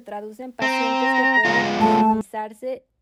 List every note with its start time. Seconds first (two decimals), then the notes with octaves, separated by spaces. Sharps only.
0.62 C4 A#5
1.45 G#3 B3 F4
1.81 A3 A5